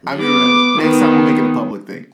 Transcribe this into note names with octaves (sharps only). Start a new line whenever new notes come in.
B3 D6
D#3 B3